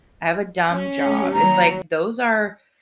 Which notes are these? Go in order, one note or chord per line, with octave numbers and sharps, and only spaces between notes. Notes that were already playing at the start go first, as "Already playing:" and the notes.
C#4
D#2 F#3 A#5